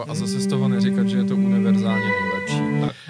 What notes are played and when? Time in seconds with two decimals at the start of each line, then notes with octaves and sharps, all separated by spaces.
0.12 G3
1.32 G3
1.92 B4
2.44 D3 A3